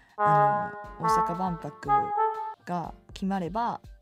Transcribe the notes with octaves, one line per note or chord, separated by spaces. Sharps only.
G#3
A3
G#4
A4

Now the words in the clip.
あの大阪万博が決まれば